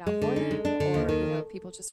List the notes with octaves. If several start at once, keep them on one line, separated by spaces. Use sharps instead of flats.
G#3
D3
D#4
G#3
D4
D3
D#2
D#3